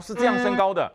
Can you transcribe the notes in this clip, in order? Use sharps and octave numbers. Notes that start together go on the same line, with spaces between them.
B3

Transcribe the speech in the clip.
是这样升高的。